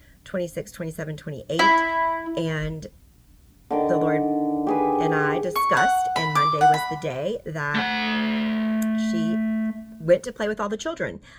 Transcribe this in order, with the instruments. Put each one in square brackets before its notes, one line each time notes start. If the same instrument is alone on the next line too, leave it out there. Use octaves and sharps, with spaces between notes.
[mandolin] E4
[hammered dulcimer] D3 D#3 D6
G4 G#4 B4
[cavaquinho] C#6
F#5
B5
D6
F#5
B5
[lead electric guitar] A3 F#5